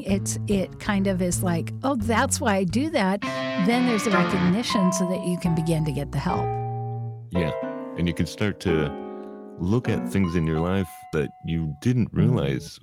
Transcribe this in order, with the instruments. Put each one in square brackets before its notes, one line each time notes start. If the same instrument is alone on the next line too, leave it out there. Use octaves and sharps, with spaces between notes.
[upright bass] A2
C#3
A#1
A2
F#2
G#2
[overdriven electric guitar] C4 E5
F3 F#5
D4 C#5
[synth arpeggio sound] F3 F4 D#5 [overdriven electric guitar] A3 D4
[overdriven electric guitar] F2 D3
[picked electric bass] F#3 [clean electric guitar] E5 B5 C6
[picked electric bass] B1 [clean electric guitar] F#4 F#5 A5
[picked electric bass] A#2 [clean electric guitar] G#4 G5
[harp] A#4 C5 E5 G5 B5
D#3 C4 D4 F#6
G#3 C#4 D#4 F#4 G5
B2 F#3 A#3
[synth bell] C6
F#5
D#3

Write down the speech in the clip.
it's it kind of is like, oh, that's why I do that. Then there's the recognition so that you can begin to get the help. Yeah, and you can start to look at things in your life that you didn't realize